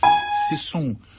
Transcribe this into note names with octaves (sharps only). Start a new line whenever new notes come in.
G#5